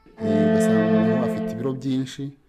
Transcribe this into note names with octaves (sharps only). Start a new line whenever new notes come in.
F3 A3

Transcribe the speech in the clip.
Eh, ugasanga umuntu afite ibiro byinshi